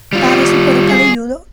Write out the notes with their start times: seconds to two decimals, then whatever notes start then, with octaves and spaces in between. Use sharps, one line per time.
0.13 G3 F4
0.89 G#4